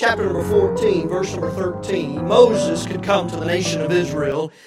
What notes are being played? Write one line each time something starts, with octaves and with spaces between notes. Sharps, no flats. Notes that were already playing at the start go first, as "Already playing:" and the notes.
A4
F#1 G#4
C#3
F#1
F2 A#4
F#1
B4
C#3
G#3
D#3
G#1
F#2 C5
G#3
D#3
B3
F#3
F2
C#3 C#5
B3
D5
F#3
A1
F#3
A1
A2
A1
F#3
E3 D5
C#3
E1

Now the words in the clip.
chapter number 14, verse number 13, Moses could come to the nation of Israel